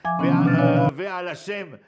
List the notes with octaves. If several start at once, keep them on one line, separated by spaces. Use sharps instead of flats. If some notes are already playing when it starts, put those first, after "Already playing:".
F3 E5 G#5 D6 G#6
C3 D#3 E3 B3 C#4
F3 D4
B2 F6 A6
D4 B4 C#5 D5 F5 G#5
D3 F5 B5